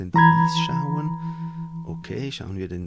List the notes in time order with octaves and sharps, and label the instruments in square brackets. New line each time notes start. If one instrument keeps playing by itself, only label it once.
[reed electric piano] E3 A#5 B5 G#6